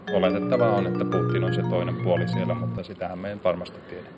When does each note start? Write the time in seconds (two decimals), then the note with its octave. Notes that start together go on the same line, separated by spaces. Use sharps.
0.07 F#3 G#4
0.24 D4
0.30 D5
0.42 B2
0.53 B4
0.60 F4
0.77 F#3 A#4
0.95 D4
1.12 B2 G#4
1.29 F4
1.48 F3
1.64 A#3
1.82 A#2
1.99 A#2
2.17 F3
2.33 A#3
2.51 A#2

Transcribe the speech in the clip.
Oletettavaa on, että Putin on se toinen puoli siellä, mutta sitähän me ei varmasti tiedä.